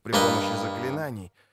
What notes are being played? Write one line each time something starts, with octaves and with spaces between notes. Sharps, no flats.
G2 A#3 B4 D#5